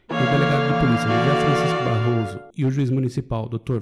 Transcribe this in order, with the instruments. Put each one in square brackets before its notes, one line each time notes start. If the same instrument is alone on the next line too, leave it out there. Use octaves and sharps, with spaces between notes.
[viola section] D3 F5 [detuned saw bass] E3 [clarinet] A#3 [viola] C#5
[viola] F#4 D5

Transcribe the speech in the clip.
e o delegado de polícia José Francisco Barroso e o juiz municipal Dr.